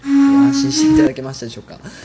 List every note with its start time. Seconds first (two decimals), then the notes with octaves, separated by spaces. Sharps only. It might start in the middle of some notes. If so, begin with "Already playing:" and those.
0.04 C#4
0.73 D#4